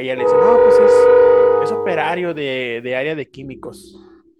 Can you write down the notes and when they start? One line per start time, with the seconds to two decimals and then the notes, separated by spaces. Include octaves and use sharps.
0.18 G#2 G#4 A#4 B4